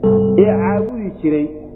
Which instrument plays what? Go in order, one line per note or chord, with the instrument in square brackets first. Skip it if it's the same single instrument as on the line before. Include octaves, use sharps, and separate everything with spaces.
[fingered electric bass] G#2 C3 G3 [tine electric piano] A4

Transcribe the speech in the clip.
ee caabudi jiray